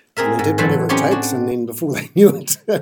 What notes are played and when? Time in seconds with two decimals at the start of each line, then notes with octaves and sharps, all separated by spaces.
0.17 C4 G#4 A#4 E5
0.39 G#2
0.58 A2 E3 F#3 C5 A5 B5
0.89 C4 C#4 D#4 G4 C5 C#5
1.11 D4 F#4